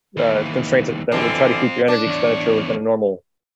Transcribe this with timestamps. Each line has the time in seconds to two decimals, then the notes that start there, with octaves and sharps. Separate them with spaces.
0.17 D#2 E3
1.12 B2 D3 E3 C4 F4
1.88 D4
2.07 E2 C#5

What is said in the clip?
uh, constraints that, that would try to keep your energy expenditure within a normal,